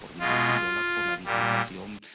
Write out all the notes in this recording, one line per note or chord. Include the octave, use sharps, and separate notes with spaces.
B2 G#3 F4
A#2 G3